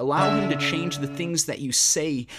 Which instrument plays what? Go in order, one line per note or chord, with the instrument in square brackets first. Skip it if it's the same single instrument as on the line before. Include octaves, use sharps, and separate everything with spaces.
[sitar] C#3 E5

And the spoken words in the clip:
allow Him to change the things that you say.